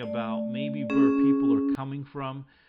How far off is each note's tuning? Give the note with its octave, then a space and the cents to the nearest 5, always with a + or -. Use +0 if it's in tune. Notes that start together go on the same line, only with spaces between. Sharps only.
A3 +0 D5 +0
C#4 +0 G#4 +0